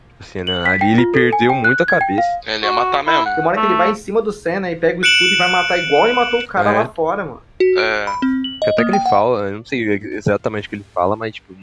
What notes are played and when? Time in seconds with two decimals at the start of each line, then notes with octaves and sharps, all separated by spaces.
0.47 F#7
0.66 B6
0.81 G5
0.98 F4
1.14 A4
1.32 G#5
1.50 G5
1.64 F#6
1.88 G#6
2.01 G5
2.18 F5
2.63 F#4
3.07 E4
3.26 F#5
3.56 A3
5.03 F#6 C#7 D7 E7 F#7
7.60 F#4
7.79 D7
8.07 B5
8.22 C4
8.44 F#7
8.62 D#5
8.78 A#3
8.93 G5
9.06 F#5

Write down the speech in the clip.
Assim, né? Ali ele perdeu muito a cabeça. Ele ia matar mesmo. Tem uma hora que ele vai em cima do Senna e pega o escudo e vai matar igual ele matou o cara é. lá fora, mano. É. Que até que ele fala, eu não sei exatamente o que ele fala, mas tipo,